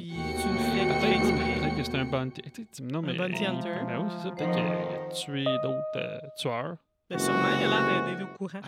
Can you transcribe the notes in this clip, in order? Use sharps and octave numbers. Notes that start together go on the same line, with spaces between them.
D#2 B2 A3 F#4 G5 C#7
F3 G#3 E5 A#5
F2 D#3 F3 D#4 C5 F#5
D#5
F#1 C#2 C3 E3 F#4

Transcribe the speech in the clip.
il tue une Ben, secte peut-être, non, mais peut-être que c'est un bounty. non, mais bounty il- hunter. Ben oui, c'est ça. Peut-être qu'il a, tué d'autres euh, tueurs. Ben, sûrement, il a l'air d'être au courant.